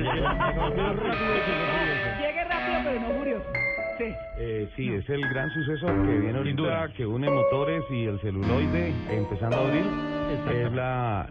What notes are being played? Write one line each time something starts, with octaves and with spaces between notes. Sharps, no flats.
F#1 F3 C#4
E5
A4
D#4
G3 D#5
B2
C#5
C7
E5
G#6
G2
C#5
F2 G#2 F3 B3 D#4 D#5
B4 F#5 A#5
D#2 D4 D5 D#5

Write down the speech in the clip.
llegó rápido y llegó No, furioso. llegue rápido, pero no furioso. Sí. Eh, sí, es el gran suceso que viene Sin duda. ahorita, que une motores y el celuloide, empezando abril. Exactamente. Es la,